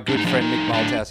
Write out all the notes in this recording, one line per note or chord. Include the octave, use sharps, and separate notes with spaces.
A2 D4
D#4
F3 D4
F3 D#4
A2
A2 D4